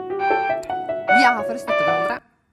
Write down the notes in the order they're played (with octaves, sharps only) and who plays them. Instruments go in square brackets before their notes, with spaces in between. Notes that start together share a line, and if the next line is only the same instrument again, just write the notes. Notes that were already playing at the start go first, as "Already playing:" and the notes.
Already playing: [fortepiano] F#4
G4
[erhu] G5
[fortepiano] A4
E5
F#5
E5
[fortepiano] D5 [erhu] F#5
[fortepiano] C#5
[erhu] D5 [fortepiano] E5
[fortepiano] F#5